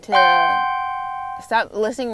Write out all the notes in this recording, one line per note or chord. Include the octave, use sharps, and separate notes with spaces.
F#5 G5 C6 G6